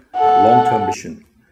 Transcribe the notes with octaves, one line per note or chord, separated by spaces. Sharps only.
A4 F#5